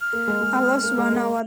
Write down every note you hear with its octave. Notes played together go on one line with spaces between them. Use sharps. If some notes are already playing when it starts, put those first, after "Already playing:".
Already playing: F6
A#3
G#3
G#3
A#3
A#3
G#3
A#3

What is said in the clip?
Allah Subhanahu wa